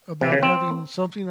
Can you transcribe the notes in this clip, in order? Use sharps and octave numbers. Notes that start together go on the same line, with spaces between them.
C3
C#3
C4